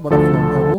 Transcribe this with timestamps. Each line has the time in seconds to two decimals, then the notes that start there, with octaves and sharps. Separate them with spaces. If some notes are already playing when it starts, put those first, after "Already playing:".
0.10 D2 D3 F3 A4